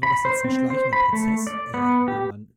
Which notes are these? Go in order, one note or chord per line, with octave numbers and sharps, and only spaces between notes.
B5
C5
C4
C5
B5
A3
D5
B3
G4